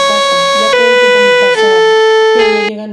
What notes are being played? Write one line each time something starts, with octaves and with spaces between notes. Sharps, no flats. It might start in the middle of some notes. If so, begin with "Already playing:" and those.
Already playing: C#5
B4
A4
G#4